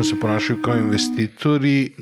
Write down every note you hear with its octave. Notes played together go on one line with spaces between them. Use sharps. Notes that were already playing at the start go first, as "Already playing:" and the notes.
Already playing: D#4
D#4
B3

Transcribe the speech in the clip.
da se ponašaju kao investitori